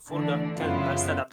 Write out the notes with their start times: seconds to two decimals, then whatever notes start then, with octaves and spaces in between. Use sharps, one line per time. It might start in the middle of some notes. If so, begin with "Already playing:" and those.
0.12 D3 E3 A3 D4
0.57 F#2 C#3 B3 E4 F4